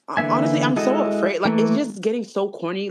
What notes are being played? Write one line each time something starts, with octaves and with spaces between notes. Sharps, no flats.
D3 E3 A#3 E5 G#5
G#3 E4 F#4 A4 D#5
E3 A3 A#3